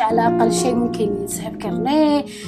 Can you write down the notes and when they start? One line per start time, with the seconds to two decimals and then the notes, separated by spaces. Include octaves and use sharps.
0.10 A#1 F4
0.26 F4
0.42 A#1 G#4
0.57 F#4
0.73 A#1
1.04 A#1
1.35 G#1
1.66 F3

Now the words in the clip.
على أقل شيء ممكن ينسحب كرنيه.